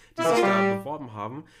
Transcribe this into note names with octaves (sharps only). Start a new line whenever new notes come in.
E4
E3
A#3
F4
G3